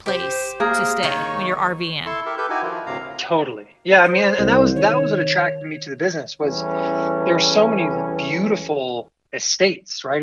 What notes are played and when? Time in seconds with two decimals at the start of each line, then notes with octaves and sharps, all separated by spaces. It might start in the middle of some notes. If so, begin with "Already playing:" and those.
0.06 G4 C5
0.60 A#3 G#4 A#4
1.03 D#3 D#4 C#5
2.06 E4 A4 A5 C6 C#6
2.26 G4 A#4 E5
2.38 G4 A4 B4 G6
2.50 D#4 E4 F#4 G4 G#5
2.62 D#3 F3 F4
2.86 D2 A2 C3 F5 A#5
4.05 C5
4.39 C2
4.76 D#3 C#5
6.42 E2 E3 G3 C#4 A4